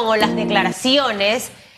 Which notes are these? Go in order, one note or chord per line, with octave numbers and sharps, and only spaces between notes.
F3 A#3 D#4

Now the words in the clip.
o las declaraciones